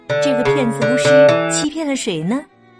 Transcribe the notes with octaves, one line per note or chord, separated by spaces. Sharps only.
D3
C#3
D3
D3
E3